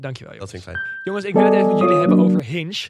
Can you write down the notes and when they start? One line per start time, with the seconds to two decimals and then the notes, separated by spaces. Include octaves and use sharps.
0.75 G6
1.34 G3 B3 A4 D5 D#5 G#5
1.81 F4 C#5 D#6
2.05 F#3 A#3 D4